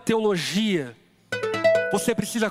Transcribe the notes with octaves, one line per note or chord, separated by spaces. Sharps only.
B4
A4
E4
E5
B4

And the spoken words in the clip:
teologia. Você precisa